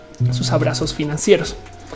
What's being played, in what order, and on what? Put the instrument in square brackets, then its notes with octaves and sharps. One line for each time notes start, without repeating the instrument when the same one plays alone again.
[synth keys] B2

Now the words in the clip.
sus abrazos financieros.